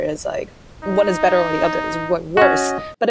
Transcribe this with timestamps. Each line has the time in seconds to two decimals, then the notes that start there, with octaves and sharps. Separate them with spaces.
0.83 D#4
2.37 C#4 F#4 D#5